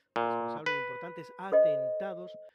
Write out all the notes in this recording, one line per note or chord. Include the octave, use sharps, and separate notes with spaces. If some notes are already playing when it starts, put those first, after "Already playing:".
A#2
B4
A4 C5 D#5